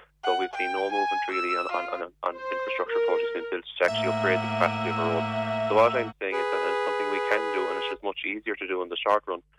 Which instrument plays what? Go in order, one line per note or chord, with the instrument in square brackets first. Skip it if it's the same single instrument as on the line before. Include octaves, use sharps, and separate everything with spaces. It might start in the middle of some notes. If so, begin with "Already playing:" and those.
[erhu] F#5
G5
G#5
E6
F4
[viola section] C5
A#4
[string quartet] A2 A#3 F#5 [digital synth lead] E5
[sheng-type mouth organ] G#4 B4